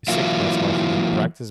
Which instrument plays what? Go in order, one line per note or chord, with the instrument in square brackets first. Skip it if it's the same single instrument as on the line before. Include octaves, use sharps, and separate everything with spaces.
[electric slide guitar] E3 F#3 A#3 E4 F4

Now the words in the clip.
sick, that's why he didn't practice.